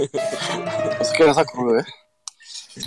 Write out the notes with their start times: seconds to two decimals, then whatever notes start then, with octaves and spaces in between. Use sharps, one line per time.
0.17 G#3 E5
0.33 D5
0.41 F3
0.49 D5
0.66 A2 E5
0.79 D#5
0.91 A2 D#5